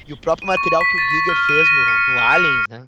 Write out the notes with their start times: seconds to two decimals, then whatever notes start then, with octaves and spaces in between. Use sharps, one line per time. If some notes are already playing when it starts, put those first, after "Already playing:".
0.42 D#7
0.57 C#6
0.81 B6
0.98 A6
1.10 B6
1.29 F6
1.49 D#7
1.66 A#6
1.88 C#7
2.19 F6
2.34 C#7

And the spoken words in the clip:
E o próprio material que o Giger fez no, no Aliens, né?